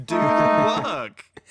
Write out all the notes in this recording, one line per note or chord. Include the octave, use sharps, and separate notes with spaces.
A3 D#4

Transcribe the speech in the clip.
Do the work.